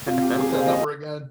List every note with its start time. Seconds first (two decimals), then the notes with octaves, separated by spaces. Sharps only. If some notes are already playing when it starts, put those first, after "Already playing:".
0.07 C3 F4
0.22 G4
0.36 F3 A#3 C#4 G#4
0.52 C5
0.59 F5
0.66 F3 D#5